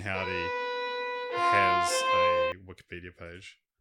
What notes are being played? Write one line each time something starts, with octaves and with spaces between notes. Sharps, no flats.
B4
F4
C5